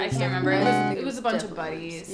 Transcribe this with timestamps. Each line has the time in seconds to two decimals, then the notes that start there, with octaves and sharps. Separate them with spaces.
0.12 C3 F5
0.43 D4 F#4
0.62 G#3 F#5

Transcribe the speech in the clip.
I can't def- remember. It was it was a bunch of definitely buddies.